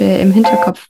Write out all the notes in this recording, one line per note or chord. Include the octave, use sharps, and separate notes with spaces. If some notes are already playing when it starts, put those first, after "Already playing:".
Already playing: C5
C5 F5 A5